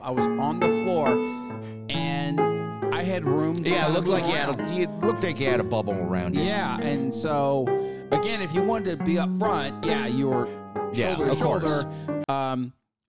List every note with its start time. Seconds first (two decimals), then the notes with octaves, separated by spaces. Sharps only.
0.17 A#2 G#4
0.61 A#2 A4
1.06 B3 A4
1.50 A2
1.94 E3
2.37 A2 G#4
2.82 A2 G4
3.26 C3 F#4
3.70 D#3 F4
4.14 C3 E4
4.59 G#3 D#4
5.03 A2 F4
5.47 A2 F#4
5.90 F#3
6.36 A2
6.79 A#3
7.24 C2
7.67 C2 G4
8.12 C2 G#4
8.56 G#2 G4
9.00 F#3
9.44 G#2 G#4
9.83 A4
9.88 A3 G#4
10.32 G2 G#4
10.76 G2 G#4
11.20 D#3 G4
11.64 G2 D#4
12.08 D4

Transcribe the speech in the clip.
I was on the floor and I had room to Yeah, it looked like you had a, you looked like you had a bubble around you. Yeah, and so again, if you wanted to be up front, yeah, you were Yeah, shoulder to of course. shoulder. Um,